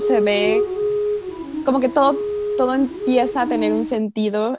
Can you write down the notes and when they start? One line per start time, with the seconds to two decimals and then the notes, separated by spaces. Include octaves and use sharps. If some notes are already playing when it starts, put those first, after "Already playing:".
Already playing: G#4
0.29 F#4
0.51 G#4
0.64 F#4
0.74 G#4
1.19 F#4
1.30 E4
1.41 C#4
1.52 D#4
1.64 E4
2.09 G#4
2.69 C#4
2.77 D#4
2.84 E4
2.91 F#4
2.99 G#4
3.10 A4
3.21 G#4
3.32 E4
3.43 D#4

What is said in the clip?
se ve, como que todo todo empieza a tener un sentido